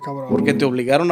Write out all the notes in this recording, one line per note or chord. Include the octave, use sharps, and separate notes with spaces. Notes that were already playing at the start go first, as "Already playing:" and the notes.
Already playing: B5
A2 G#3 B3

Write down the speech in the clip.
cabrón. Porque te obligaron